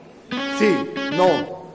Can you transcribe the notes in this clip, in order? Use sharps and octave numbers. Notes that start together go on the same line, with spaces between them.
B3
C#4
C#4
D4
D4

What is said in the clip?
Sí, no.